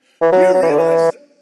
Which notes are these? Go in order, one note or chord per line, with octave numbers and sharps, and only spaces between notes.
E3
F#3
F#3
E3
D3
E3